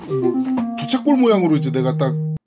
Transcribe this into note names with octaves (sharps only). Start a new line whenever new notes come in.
G4
F4
C4
C4
A#3
A#3
G3
D#3
D#3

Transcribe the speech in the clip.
뭐 부채꼴 모양으로 이제 내가 딱